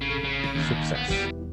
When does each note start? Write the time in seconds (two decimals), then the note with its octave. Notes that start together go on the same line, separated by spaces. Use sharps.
0.01 C#3
0.24 C#3
0.55 D#2
0.95 B3
1.11 G3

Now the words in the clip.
sukses,